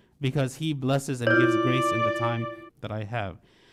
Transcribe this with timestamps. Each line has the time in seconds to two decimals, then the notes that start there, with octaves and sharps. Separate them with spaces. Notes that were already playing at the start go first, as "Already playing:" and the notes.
1.27 E4 F4 C#5 D5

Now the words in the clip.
because He blesses and gives grace in the time that I have.